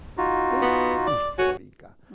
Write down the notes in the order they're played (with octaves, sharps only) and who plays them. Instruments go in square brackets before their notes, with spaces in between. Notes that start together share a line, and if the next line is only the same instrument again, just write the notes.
[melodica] D#4 F4 F#4
[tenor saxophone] B3
D5
[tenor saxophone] F#4 [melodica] C#5 G#5